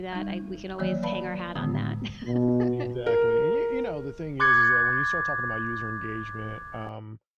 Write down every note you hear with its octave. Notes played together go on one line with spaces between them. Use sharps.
G3 D#4
D#3 E3 F#3 A#3 C#5 D5
B4 D5 F5 A5 B5
A2 D3 D#3 G#3 B3
B2
A#4
C6 D6 F#6 G#6 A6 C#7